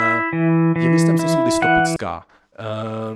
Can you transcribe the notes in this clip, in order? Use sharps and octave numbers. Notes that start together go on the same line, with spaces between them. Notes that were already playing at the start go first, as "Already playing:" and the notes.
Already playing: E4 E5
E3
E3
E4
E3 F#5